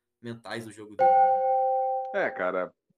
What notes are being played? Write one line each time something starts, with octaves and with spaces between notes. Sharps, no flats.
C5 G5